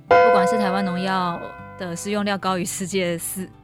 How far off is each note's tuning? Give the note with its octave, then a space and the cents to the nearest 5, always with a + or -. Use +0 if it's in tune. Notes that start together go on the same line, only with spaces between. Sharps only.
B4 +30 F5 +0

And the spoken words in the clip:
不管是台湾农药。的使用量高于世界四